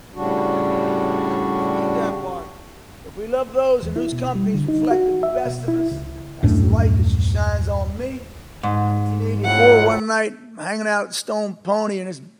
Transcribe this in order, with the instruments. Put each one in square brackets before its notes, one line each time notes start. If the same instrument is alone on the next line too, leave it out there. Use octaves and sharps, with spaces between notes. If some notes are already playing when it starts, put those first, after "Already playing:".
[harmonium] A2 C#3 G3 D4 F#4
[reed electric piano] E2
E4
B2
G3
D3
D#4
F#4
E5
B2
E4
C#2
[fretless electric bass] D#1 F#2 A2 D4
[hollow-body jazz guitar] G#2
[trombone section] F2 A2 C3 [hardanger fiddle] F#5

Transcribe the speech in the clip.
Don't forget that part. If we love those in whose companies reflected the best of us, that's the light that she shines on me. 1984, one night, hanging out at Stone Pony, and this